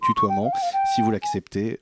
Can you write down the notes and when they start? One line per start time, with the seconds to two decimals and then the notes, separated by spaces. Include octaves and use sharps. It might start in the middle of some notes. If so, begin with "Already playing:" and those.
0.02 C6
0.16 C#6
0.29 G5
0.43 F5
0.53 G5
0.62 F5
0.73 G5
1.23 G#5